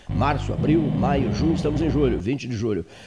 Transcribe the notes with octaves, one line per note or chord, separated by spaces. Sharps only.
G1
C3 D#3 G#3 B3
C#2 F#3
C2 A2 F3 G#3
E2 D#3 E3 F#3
A#1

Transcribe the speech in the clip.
Março, abril, maio, junho, estamos em julho, 20 de julho.